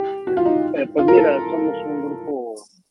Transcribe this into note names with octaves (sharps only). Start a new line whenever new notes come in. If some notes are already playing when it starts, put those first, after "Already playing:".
Already playing: G4
F#4
F4
D#4
F4
A#4
A4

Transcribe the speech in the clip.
pues mira, somos un grupo